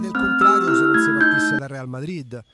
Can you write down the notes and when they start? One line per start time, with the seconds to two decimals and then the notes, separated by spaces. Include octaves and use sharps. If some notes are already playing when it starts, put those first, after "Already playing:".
Already playing: A3
0.15 C4 F6
0.41 G4 E6
0.67 E4 F6
0.94 A3 G#6
1.21 D#4 G6